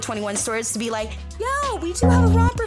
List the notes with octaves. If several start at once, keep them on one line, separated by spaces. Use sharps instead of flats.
F2